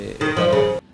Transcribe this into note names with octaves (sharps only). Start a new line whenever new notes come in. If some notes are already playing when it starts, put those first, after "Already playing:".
D#3
F3
C#3